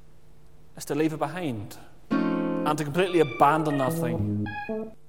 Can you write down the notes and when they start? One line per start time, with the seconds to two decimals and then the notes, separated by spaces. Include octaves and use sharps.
2.10 F3 A3 C4 C#4 D#4
3.07 D6
3.42 A4
3.70 D#5
3.87 E3
4.19 G#2
4.46 G#5
4.69 A3